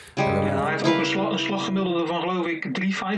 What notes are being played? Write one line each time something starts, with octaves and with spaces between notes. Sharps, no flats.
C#3 G3 G#3
E4 A#4 B4 F5